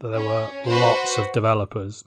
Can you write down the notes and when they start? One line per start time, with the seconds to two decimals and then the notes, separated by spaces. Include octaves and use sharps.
0.17 C#4
0.69 F#4 B4 C5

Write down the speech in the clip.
there were lots of developers